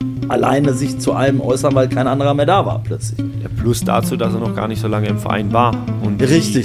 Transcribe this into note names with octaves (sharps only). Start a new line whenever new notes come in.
B2 C4
B2
C#4
B2
C#4
B2
B2 C4
B2 C4
B2
C#4
B2
B2 C#4
B2
C#4
B2
C#4
B2
B2 C#4
B2
B2
B2
A2
A2
A2
A2
A2 C#4
A2
A2
A3
A2
A2 F#3
A2 F3
A2
F#3
A2
A2 G3
A2
A2
A2
A2 G#3
A2
A3
A2
A#3
A2
A2 B3
A2 A3
A2 G3
A2 G#3
B2 A3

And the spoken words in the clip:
alleine sich zu allem äußern, weil kein anderer mehr da war plötzlich. Ja, plus dazu, dass er noch gar nicht so lange im Verein war und Richtig.